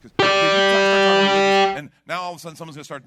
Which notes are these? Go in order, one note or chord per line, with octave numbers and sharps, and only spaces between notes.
G4 D5